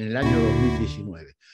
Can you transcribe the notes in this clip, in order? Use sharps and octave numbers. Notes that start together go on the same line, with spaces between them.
D2 A#2 D3 E4 F#4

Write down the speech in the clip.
el año 2019,